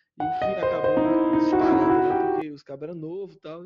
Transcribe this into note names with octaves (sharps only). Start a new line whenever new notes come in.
F#5
D#5
C5
C5
D#4
E4
D#4
F#4
E4
D#4
E4
F#4
G4